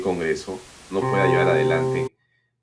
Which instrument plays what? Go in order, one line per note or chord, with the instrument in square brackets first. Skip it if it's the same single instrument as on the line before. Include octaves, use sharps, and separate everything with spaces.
[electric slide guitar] C3